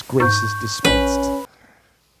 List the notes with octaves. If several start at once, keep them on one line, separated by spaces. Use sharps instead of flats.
G#2 C#6 G6
A#1 C#4 B4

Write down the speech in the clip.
grace is dispensed.